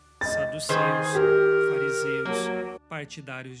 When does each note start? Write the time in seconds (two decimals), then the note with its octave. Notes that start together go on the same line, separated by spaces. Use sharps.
0.21 D#5 A6
0.69 D#3 G#4 B4 C5
1.15 G4 A#4
2.25 F#3 A#3